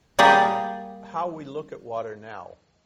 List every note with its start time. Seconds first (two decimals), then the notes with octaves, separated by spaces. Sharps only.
0.19 G3 A#3 G4 G#4 D5